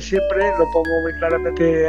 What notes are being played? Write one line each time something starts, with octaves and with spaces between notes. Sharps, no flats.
D5
A#5
G#6
F#4